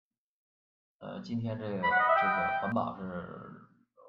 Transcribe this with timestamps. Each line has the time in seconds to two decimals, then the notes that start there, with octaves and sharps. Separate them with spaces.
1.83 B5
1.91 F#5
2.00 D#5
2.08 E5
2.16 G5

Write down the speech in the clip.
呃，今天这个这个环保是